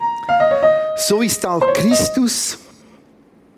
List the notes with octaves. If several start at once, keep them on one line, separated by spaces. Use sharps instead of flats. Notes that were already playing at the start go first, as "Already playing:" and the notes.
Already playing: A#5
F5
D#5
C#5
D#5
C5
C#5
D#5